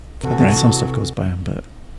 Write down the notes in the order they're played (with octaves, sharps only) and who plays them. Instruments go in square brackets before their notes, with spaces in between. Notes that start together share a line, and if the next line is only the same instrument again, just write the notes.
[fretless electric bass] C3 [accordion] E3 F#3 F#4 [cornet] A4